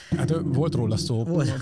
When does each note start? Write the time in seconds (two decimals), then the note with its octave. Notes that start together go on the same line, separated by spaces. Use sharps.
0.12 F#2 D3 E3 F3
1.34 D#3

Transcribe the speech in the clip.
Hát volt róla szó, volt.